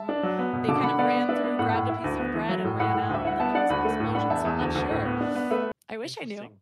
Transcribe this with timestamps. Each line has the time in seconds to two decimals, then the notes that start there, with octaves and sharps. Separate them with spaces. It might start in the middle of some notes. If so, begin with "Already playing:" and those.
Already playing: E5 A5
0.09 D4
0.23 F#3
0.39 B3
0.53 B2
0.68 D3 A5 D6
0.83 D3 F#5 B5
0.99 B3 D5 F#5
1.14 B3
1.29 D4 B4 E5
1.44 B3
1.59 A2 F#5 B5
1.74 A2
1.89 E4
2.04 D2
2.19 B3
2.34 E3
2.49 F#3
2.64 A2
2.79 A2 F#5 B5
2.94 A2
3.09 D2 E5
3.25 E4 F#5
3.39 B3 E5 A5
3.55 D4 D5 F#5
3.69 D2 F#5 B5
3.85 A3
4.00 A2
4.15 D4 F#5 B5
4.30 E2 E5 A5
4.45 E2
4.61 D2
4.75 D2
4.91 A2
5.05 B3
5.21 D4
5.35 B3
5.51 A3 B4 E5